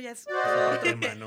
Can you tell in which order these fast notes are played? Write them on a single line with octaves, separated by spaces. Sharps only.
D5 F#4 C5 D#5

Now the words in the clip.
ya es todo otro otro tema, ¿no?